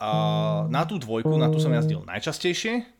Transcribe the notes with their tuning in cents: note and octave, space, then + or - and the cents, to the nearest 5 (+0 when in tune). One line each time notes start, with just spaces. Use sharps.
D#3 +40
D#3 +5